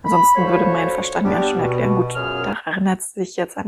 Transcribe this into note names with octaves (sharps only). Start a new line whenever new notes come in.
B5
D3 F3 F#4 C5 C#5
G3 B3 D4
B2
F#2 A#2 G#4 F6